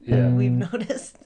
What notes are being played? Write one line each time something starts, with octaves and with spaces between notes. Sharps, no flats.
B2